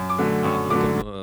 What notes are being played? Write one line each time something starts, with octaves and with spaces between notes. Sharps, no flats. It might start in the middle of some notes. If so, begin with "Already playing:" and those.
Already playing: F#2
D6
D3 F#3 A3
F#2 C#6
D3 F#3 A3 D6